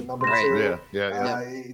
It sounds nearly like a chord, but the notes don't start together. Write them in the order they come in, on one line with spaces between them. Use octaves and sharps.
C6 A#6 E7 B5 B6